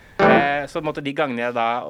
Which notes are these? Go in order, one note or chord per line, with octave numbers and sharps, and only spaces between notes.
A2 E3 G3